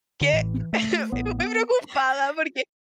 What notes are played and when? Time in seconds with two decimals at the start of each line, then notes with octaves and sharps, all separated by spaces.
0.21 D3
0.33 A1 A2 E3
0.73 A3
1.12 A1 A2 B3
1.39 B3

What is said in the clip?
¿qué? muy preocupada porque